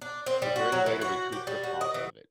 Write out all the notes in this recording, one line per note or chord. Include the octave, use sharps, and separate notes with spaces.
D4
C4
G3
F#4
F#3
E3
F#4
G4
G3
F#4
D#5
E3